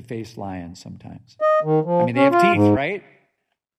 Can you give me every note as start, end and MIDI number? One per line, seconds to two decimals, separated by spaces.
1.41 1.60 75
1.64 1.79 51
1.85 2.04 53
2.16 2.28 61
2.31 2.52 65
2.53 2.74 44